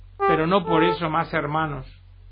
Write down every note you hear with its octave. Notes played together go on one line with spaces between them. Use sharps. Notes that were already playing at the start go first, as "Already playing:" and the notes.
G4
A4